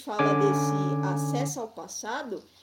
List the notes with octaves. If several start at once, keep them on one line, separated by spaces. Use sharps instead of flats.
D3 C#4 G#5 D6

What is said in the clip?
fala desse acesso ao passado,